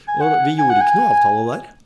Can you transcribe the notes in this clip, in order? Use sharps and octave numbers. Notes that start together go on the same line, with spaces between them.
G#5
F#5
G#5
F#5
G#5